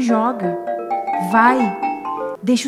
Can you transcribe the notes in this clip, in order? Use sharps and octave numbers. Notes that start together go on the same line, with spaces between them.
G4 A#4 D5 F5
D#5
F4 D5 F5
D5 F5
A#4
D#5 G5
G5
D4 F5 A5
A#5
F5 A5
G4 A#4
G5 A#5
D4 G5 A#5
A5 C6
A4 C5